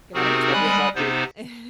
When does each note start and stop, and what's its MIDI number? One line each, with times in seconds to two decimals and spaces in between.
0.14 0.53 48
0.14 0.53 60
0.14 0.53 63
0.14 0.53 66
0.14 0.53 68
0.14 0.53 70
0.53 0.89 55
0.53 0.89 56
0.53 0.89 80
0.53 0.89 83
0.53 0.89 87
0.53 0.89 90
0.95 1.24 48
0.95 1.24 59
0.95 1.24 63
0.95 1.24 72